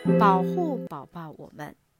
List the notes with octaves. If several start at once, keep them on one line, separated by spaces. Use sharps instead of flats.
F3 C4 G4 C5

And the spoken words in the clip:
保护保抱我们。